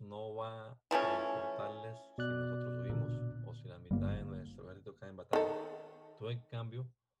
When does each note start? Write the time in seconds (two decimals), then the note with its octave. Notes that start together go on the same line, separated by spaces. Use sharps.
0.91 E3 F3 A3 C#4
2.18 B2 D5 F#6
2.90 A#2 D3
3.91 G1 G3 A#3
5.33 D#3 A4